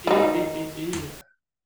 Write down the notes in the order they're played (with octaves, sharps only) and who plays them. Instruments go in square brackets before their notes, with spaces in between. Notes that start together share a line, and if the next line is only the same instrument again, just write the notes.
[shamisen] D#3 D#4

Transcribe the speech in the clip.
Et, et, et, et